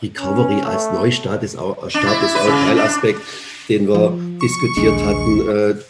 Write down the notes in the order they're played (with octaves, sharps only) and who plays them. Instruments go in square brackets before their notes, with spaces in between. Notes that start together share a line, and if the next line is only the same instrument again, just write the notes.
[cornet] C#4
A3
[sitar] D4
E4
E4
B4
C#3
D4
[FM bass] F3
[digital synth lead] C#6
[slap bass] A#1 D#2 D4 [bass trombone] G#3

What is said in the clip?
Recovery als Neustart ist auch, Start ist auch ein Teilaspekt, den wir diskutiert hatten äh,